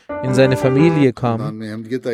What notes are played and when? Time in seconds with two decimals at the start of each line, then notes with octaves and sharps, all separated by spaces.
0.09 D4
0.27 G3
0.44 D4
0.62 G4
0.78 E3